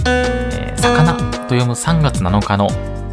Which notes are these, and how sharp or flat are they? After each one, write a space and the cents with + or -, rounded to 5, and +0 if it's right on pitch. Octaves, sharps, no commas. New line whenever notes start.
B3 +20
B3 -35